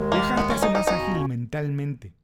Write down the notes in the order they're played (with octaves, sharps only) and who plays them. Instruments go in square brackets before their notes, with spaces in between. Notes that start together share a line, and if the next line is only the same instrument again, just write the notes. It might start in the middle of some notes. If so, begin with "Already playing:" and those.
Already playing: [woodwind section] D#2 D#3 G#3
[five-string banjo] A#3
B3
C#4
D#4
D#4
[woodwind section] E2 B2 A#3 C#4 [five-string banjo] D#4